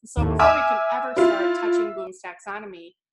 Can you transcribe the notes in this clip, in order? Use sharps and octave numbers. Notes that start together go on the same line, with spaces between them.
D#2 A2
E5 G#5 D6 E6 F6
E4 F4